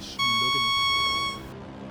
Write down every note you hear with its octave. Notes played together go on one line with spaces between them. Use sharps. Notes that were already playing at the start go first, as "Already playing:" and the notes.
C#6